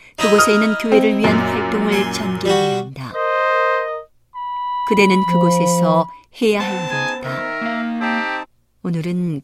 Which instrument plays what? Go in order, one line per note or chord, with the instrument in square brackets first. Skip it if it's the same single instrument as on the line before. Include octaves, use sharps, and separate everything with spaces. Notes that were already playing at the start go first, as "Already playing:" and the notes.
[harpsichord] D#4 E4 D#5
[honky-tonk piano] D#6 F6
C4
F#2 A#2
[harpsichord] G#5 C6
G3 F#4
[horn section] A#4 D#5 [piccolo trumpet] C5
[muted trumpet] B5
[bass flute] F3
[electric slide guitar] B3 C5 [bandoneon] F#5 [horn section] A5
[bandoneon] D#4 G#4 [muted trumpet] G#5
[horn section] D#3 [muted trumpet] A#4 [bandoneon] E5
[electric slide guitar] A#3 F5
[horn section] C4 [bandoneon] D#4 A5 [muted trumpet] G4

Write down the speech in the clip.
그곳에 있는 교회를 위한 활동을 전개해야 한다. 그대는 그곳에서 해야 할 일이 있다. 오늘은